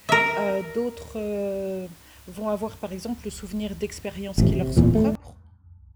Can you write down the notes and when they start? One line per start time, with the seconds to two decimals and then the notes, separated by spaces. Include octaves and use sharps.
0.09 A#4 E5
4.38 A1 F2 C3
4.54 C3
4.77 D1 E2 A#2
4.95 A3